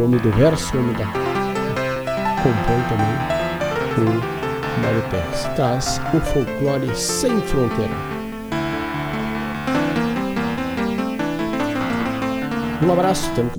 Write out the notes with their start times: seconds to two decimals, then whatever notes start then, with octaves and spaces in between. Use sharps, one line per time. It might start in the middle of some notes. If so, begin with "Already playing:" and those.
Already playing: E3
0.13 G1
0.32 F2
0.53 F2
0.73 A3
0.95 F2
1.15 C3 G4
1.26 F4
1.35 G3 G4
1.55 C3 A4
1.76 C3 C5
1.96 C3
2.07 E5
2.17 G3
2.25 A5
2.37 E2 G5
2.58 F3
2.68 G5
2.79 E2
2.99 D3 G5
3.20 E2
3.30 E5
3.39 F3
3.60 D2 D5
3.71 A4
3.76 A#4
3.81 C3
3.91 A4
4.01 E3
4.07 F4
4.21 D2 G4
4.42 C3 A4
4.63 D2 A4
4.83 C3 C5
5.04 D2
5.14 D5
5.24 C3
5.33 D5
5.45 C3 E5
5.60 F5
5.65 D2 G5
5.86 C3 F5
6.06 D3 F5
6.26 D3 D5
6.47 A3 C5
6.67 D3 C5
6.88 F3 A#4
7.09 F3 A4
7.29 F3 G4
7.50 F3
7.71 A3
7.91 D2
8.11 A3
8.32 A3
8.52 D2 E4
8.73 D3
8.94 D2
9.13 A3
9.35 D2
9.54 D2
9.67 C4
9.75 E3 D4
9.96 E2 A#3
10.16 G3 C4
10.36 E2 A#3
10.57 E2 C4
10.77 G3 A#3
10.98 A3 C4
11.19 E3 D4
11.39 A3 E4
11.53 C4
11.59 A2 D4
11.75 C4
11.81 A#1
11.90 A#3
12.00 A2
12.05 C4
12.21 A3 C4
12.42 D3
12.51 A#3
12.63 E2
12.82 D3 C4
13.03 E2 D4
13.23 E2 E4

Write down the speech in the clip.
homem do verso, homem da compõe também o Mário Terres. Traz o folclore sem fronteira. Um abraço, temos que